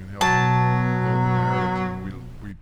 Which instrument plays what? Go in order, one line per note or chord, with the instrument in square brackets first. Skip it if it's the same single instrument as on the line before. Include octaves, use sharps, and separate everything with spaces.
[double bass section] B2 [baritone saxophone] F#3 [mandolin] A5